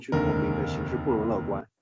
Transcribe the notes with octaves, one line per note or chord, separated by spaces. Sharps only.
F1 D#2 D3 A#4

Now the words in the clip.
去投名的形势不容乐观。